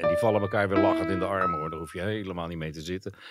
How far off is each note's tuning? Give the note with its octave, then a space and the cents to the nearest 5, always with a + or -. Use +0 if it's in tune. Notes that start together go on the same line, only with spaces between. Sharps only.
D5 +10
E4 -15
E6 -40